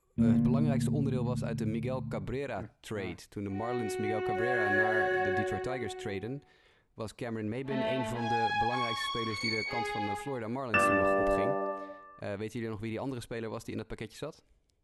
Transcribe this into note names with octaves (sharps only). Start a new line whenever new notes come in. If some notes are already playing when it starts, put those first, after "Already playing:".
D2 A#2
F#4
C#5
A3
G#5
C#6
C#7
G#4
G2 D5 D6 A6 E7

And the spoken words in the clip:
Eh, eh, het belangrijkste onderdeel was uit de Miguel Cabrera trade. Toen de Marlins Miguel Cabrera naar de Detroit Tigers traden, was Cameron Maben een van de belangrijkste spelers die de kant van de Florida Marlins toen nog opging. Eh weten jullie nog wie die andere speler was die in dat pakketje zat?